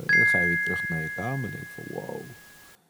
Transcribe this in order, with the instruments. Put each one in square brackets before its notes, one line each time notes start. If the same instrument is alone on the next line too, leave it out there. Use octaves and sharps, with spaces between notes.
[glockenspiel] G#6 C7